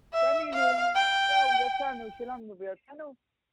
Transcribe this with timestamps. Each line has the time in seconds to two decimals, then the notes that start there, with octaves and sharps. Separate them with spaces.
0.13 E5
0.53 F5
0.95 G5